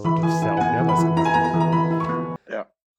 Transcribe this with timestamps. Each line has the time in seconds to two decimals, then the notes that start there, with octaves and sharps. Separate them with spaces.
0.05 E3 B5
0.23 E3 G#5
0.42 E4 G#5
0.57 F#5
0.60 B3 G#5
0.79 E3
0.89 B5
0.98 E3
1.17 E4 A#5
1.25 G#5
1.34 B3 A#5
1.44 A#5
1.53 E3
1.60 A#5
1.72 E3 B5
1.91 E4
2.00 C#6
2.09 B3